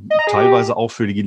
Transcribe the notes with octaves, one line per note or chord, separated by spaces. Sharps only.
D#5
A#5
G#4
G4